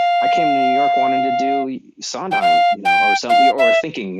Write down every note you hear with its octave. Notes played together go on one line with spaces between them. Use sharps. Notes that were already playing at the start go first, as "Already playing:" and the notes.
Already playing: F5
G5
F5
G5
F5
E5